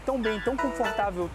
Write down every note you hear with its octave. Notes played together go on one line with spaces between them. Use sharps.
B5 F6 F#6 G#6 A6
E4 B4 E5 A#5
A4 A#4 E5 A5 F#6